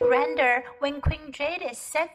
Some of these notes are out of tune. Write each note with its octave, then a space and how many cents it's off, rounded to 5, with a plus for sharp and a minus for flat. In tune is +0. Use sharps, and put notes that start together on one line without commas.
B4 -20